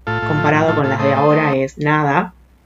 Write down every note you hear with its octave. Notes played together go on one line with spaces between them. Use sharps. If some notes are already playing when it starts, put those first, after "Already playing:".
A2 F4 A4
A2
F3
A2
A2 F4 A4
A2 F4 A4
A3 C5 D#5
A3
A3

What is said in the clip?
comparado con las de ahora es nada.